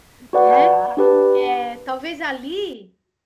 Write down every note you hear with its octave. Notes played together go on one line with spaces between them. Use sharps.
F#4 B4 D5 F#5
D4 G4 B4